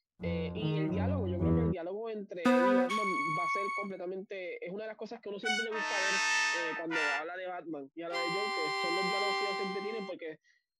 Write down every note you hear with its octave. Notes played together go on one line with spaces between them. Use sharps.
F2
D#3
F#2
E2
B3 C5
C#6 C#7
F#5
A3 D#4 A5
G3 D4 A#4 B4 F5 A5
G4 C6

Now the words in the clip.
Eh, y el diálogo, yo creo que el diálogo entre él y Batman va a ser completamente, es una de las cosas que uno siempre le gusta ver eh, cuando habla de Batman y habla de Joker, son los diálogos que ellos siempre tienen porque